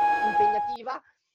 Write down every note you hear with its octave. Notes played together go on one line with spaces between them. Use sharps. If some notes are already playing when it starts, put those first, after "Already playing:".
Already playing: G#5